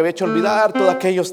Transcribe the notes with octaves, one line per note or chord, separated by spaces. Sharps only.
A3
C4